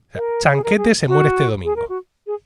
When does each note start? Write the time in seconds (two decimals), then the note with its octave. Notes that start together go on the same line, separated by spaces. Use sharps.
0.15 A#4
0.52 G#4
0.64 A#4
0.77 G#4
1.08 F#4
1.65 G#4
1.76 A#4
1.89 F#4
2.27 G#4